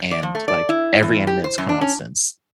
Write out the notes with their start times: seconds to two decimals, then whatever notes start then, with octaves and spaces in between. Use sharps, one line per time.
0.11 D5
0.23 F3
0.35 A3
0.48 D5
0.69 E4
1.03 E2
1.27 G4
1.44 C5
1.58 F#2
1.69 D4
1.81 C#4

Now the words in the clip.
And like every anime that's come out since